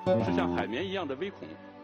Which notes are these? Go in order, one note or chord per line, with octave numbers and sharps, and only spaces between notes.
F#3
A#2
G2
F2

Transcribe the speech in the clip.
是像海绵一样的微孔，